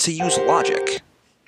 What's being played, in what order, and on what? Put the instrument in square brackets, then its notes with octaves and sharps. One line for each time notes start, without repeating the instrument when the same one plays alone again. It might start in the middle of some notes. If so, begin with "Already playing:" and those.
[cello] G4 [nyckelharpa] A#4 C5 [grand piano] F#5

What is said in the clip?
to use logic,